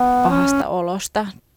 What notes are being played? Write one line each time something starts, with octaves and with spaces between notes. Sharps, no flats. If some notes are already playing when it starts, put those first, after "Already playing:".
Already playing: B3
C#4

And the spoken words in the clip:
pahasta olosta.